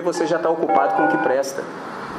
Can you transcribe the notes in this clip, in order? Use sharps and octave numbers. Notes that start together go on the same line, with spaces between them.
D#4 G#5
C#5
B4 D5 G5
E4 C5 G#5 B5
C#5 G#5